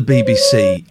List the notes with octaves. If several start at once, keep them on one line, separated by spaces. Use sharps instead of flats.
C#5
C5
C#5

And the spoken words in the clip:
BBC.